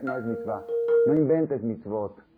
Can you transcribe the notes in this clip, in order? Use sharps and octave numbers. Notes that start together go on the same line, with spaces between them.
F5 F6
A#4
F5
A#4
A#4